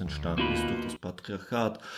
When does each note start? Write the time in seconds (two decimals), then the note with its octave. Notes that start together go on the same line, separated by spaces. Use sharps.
0.06 D2
0.38 B2 A#3 D#4 F4 B4